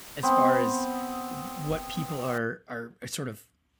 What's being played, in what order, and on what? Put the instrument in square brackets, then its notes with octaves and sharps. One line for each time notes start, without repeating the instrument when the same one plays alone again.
[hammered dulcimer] B3 C4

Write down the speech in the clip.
As far as what people are are, sort of,